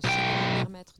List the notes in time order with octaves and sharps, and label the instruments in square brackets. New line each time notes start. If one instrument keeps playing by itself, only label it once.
[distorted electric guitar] B1 G5